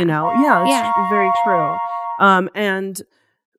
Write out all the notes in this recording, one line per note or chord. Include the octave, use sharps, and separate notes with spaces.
F5 A#5 C#6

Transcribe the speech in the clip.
You know, yeah, it's Yeah. tr- very true. Um, and